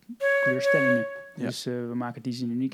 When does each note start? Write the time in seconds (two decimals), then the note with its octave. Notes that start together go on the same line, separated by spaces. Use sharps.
0.21 C#5
0.63 C#5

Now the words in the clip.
kleurstellingen. Ja. Dus eh, we maken die zin uniek.